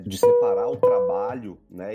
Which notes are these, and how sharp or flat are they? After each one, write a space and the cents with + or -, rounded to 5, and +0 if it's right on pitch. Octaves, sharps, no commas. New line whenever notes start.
B4 -35
B4 +20